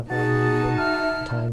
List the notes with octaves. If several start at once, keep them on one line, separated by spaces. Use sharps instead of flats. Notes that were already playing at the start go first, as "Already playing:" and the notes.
D#4 F#4 G#4 A5 A6
E5 F6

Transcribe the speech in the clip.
of our median time